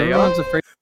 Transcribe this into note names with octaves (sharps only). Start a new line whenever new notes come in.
C5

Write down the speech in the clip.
Everyone's afraid.